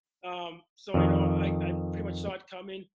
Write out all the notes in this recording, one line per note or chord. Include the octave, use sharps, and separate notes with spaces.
F2 D#3